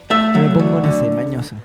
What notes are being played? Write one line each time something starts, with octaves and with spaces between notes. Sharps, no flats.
A3 E5
F#3
D2
D3